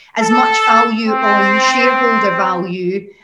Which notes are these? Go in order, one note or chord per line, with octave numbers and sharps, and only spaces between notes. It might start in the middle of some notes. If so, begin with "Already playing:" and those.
A4
C4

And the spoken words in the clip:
as much value on shareholder value